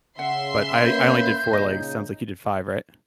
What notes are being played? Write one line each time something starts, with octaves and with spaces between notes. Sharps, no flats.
C#3 E5 F#5 C6
A#3 C#4 B4 G6
A#2 C#3 D#4 D#5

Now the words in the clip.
But I, I only did four legs. Sounds like you did five, right?